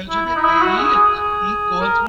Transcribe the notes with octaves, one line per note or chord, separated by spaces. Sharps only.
E4
E4
D#4
E4
F#4
G#4
G#4
A#4